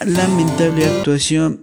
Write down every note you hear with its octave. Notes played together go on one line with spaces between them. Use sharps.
C3 F3
D3
G3 C4 F4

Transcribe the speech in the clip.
lamentable actuación